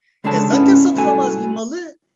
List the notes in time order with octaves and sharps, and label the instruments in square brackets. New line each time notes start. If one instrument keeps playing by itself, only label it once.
[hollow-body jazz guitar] C#3 G#3 D4 A4 C#5 A5
G#2 B3 C#4 D#4 E4
C2 A2 D3 A3 F#4 G#5